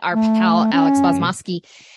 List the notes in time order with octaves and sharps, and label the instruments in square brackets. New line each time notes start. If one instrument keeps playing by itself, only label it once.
[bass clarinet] A3
C#4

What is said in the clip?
our pal Alex mm-hmm. Bozmoski,